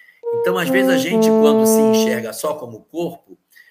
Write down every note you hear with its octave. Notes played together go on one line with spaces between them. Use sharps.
A#4
C4
A3